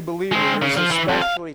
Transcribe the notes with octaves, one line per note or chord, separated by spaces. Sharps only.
G#3 C4
C#3
F3
E3
F2
F5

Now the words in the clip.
believers, especially